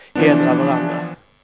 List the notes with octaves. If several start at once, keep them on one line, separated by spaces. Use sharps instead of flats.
E3 F3 B3 D4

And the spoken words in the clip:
hedrar varandra.